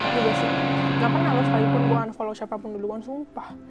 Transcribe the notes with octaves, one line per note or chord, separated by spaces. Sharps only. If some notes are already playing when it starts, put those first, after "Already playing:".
C#3 F#3 C4 F4 D5 G5